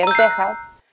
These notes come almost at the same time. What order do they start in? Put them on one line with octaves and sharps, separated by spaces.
A#5 E6 G6 C7 F#6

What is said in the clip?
en Texas.